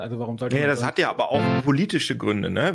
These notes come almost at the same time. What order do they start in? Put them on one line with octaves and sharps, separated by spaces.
A2 F3 C3